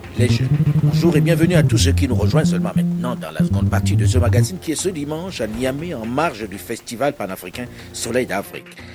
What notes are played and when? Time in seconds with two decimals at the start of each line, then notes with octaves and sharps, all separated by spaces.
0.19 A2
0.29 A#2
0.40 C3
0.51 D3
0.59 D#3
0.66 D3
0.75 D#3
0.83 D3
0.93 D#3
1.04 F3
1.15 D#3
1.43 D#3
1.47 F3
1.55 D#3
1.63 C3
1.71 A#2
1.79 F2
2.11 G2
2.22 G2
2.33 D#3
2.44 F3
2.76 F3
3.40 F3
3.50 G2
3.61 G2
3.72 G2
3.83 G2
3.93 A2
4.04 G2
4.15 F2
4.25 G2
4.37 A#2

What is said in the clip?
les jeunes. Bonjour et bienvenue à tous ceux qui nous rejoignent seulement maintenant dans la seconde partie de ce magazine qui est ce dimanche à Niamey en marge du festival panafricain Soleil d'Afrique.